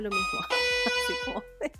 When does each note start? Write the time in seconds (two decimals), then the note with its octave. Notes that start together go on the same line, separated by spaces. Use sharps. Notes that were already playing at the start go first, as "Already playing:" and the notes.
0.11 D#6
0.49 B4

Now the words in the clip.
lo mismo. así como es